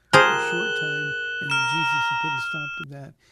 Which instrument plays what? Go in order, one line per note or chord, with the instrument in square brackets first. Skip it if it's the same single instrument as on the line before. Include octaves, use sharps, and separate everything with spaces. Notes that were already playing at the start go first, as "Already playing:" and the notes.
[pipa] F3 G4 C5 [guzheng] G#4 A#4 [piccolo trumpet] F#6 [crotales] E7 G7
[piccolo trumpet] A#5 [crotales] F6 E7